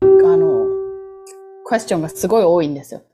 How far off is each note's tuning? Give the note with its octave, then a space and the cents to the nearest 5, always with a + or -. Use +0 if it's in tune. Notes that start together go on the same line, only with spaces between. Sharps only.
G4 -30